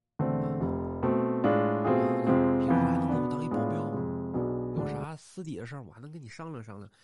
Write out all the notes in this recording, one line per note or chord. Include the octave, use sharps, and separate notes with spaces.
E1 E2 D3 A3 C4
F1 F2 C3
B2 A3 C4
A2 G#3 D4 F4
B2 A3 C4 F4 G#4
F2 C3 F3 G#3 C4
F2 E3 B3 F4
B2 B3 D4
A2 G#3 B3 D4 F4
F2 C3 G#3
B1 B2 B3 D4 G#4
D2 D3 G#3 D4